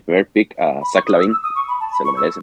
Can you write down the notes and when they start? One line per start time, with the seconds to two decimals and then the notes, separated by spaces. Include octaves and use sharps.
0.82 B5
0.94 C#6
1.06 D#6
1.19 E6
1.31 E6
1.43 D#6
1.55 C#6
1.68 B5
1.80 A5
1.92 B5
2.05 C#6
2.17 E6